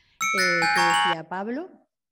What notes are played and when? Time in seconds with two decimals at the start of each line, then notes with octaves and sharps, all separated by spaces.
0.21 E6 C#7 D7
0.38 F#6 A6 A#6 C7 C#7
0.62 G#5 G6
0.76 G#5 A#5 C#6 G#6 A#6
0.90 F7 F#7